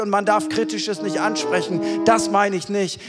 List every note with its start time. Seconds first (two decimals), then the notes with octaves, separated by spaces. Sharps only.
0.25 D#4
0.96 D#3 D#4
1.37 B2 B3 D4 G4 A4
1.66 G#3 E4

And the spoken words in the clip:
und man darf Kritisches nicht ansprechen. Das meine ich nicht.